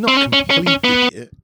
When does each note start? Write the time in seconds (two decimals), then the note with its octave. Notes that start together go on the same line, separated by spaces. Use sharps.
0.08 C4
0.16 C#4
0.33 C#4
0.50 C#4
0.67 C#4
0.84 B3